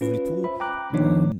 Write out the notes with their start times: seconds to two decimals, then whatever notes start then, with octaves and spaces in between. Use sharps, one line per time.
0.01 C#4 F4 B4
0.44 C5 E5 B5
0.60 G5 A#5 D6 F#6
0.93 D#3 F3 B3 D4 D#4 C#5